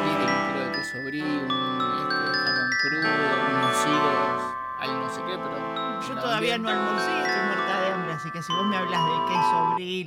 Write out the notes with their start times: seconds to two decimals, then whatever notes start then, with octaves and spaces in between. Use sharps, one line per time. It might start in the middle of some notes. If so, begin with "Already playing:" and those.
Already playing: G2 E3 G3
0.28 B6
0.74 A6
1.19 D3 F#3 C4
1.50 D6
1.80 E6
2.11 G6
2.27 G6
2.34 A6
2.47 A6
2.56 G6
2.72 B6
2.79 A6
3.02 B2 F#3 A3 D4 G6
3.33 D6
3.63 D6
3.93 C6
4.85 E3 A3 C4
5.76 E6
6.67 E3 A3 C4 F#4 E6
6.98 G6
7.25 B6
7.29 A6
7.59 D6
8.50 B2 F#3 A3 E4 G4 C6
8.96 B5
9.35 A5
9.42 B5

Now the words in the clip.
y bueno. tenía un poco de queso brie, un este, jamón crudo, Ay. unos higos al no sé qué, pero. Yo todavía bien. no almorcé y estoy muerta de hambre, así que si vos me hablas del queso brie,